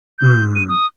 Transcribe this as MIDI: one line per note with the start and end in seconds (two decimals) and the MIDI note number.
0.19 0.44 91
0.55 0.63 99
0.69 0.86 87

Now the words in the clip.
うん、